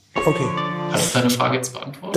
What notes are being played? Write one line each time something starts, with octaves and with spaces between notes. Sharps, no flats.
F3 C#5
D3
D5
F3